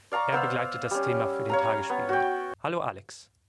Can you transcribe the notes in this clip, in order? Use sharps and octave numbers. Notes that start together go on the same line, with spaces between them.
D5 F5 A#5 C#6
B3 C5 E5 F5
G3 C#4
C#5 F5 A#5
B3
F#4 G5